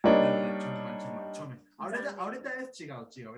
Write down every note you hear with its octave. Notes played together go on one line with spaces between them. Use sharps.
G3 A#3 D4 D#4 C#5